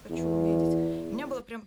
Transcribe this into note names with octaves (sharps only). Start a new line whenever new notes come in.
E2